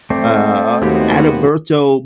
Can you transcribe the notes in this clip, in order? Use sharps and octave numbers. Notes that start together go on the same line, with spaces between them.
A3 C4 D5
D#2 D#3 G#3 B3 F#4 G4